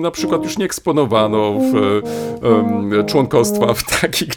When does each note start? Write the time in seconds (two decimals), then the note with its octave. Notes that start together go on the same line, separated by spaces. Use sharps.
0.17 G#2 F3 D#4
1.09 F2 F3 G#3
1.55 C4
2.01 G#2 D#3 A#3
2.47 A#3
2.93 G#2 D#3 G#3
3.38 G#3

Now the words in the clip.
na przykład już nie eksponowano w, em, członkostwa w takich